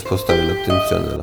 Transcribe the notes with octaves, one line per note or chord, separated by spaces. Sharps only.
C5
G4
D#5